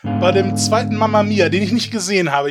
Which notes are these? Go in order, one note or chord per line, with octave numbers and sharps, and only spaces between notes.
G#2 D3 B3 F5 G#5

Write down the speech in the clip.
bei dem zweiten Mamma Mia, den ich nicht gesehen habe.